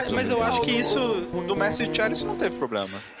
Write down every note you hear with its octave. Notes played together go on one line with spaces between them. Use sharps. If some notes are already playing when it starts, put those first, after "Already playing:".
Already playing: B3
G#2 B4
G2
B4
F2
B3
D3 B4
F4
F4
B3
F3 B4
B3
D#3
B3
D#3
F4
D#3 B3
D3 F4
B3